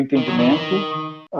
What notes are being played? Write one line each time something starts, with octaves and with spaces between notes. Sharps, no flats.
D#3
F#3
E3
D#3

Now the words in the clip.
entendimento,